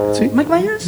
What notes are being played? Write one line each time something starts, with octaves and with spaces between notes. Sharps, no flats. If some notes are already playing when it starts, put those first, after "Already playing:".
Already playing: G#2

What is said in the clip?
Sí. ¿Mike Myers?